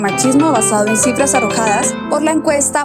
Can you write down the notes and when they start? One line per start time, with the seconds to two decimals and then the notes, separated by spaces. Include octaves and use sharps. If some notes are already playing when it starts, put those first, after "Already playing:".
Already playing: E3
0.08 C3 G4
0.24 A4
0.34 C3
0.40 A4
0.55 G3 G4
0.77 C4
0.87 B4
0.98 F2 D5
1.19 G3 C5
1.35 D5
1.40 E3
1.50 C5
1.61 B3
1.67 B4
1.83 A3 C5
2.04 E4
2.24 A3
2.46 F2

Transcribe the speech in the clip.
machismo basado en cifras arrojadas por la encuesta